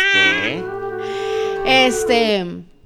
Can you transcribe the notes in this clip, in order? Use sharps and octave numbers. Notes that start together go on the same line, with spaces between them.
F#2 F#3 D4
E4
A2 A3 D4
E4
F#4
G4
G4
F#4
G4
A2 A3
G2 G3
A2 A3
B2 B3
A2 A3 G4
F#4
F#4
E4
D4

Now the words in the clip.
¿Qué? Este,